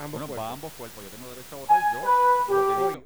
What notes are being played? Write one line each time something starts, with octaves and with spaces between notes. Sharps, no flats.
G#5
B4
G4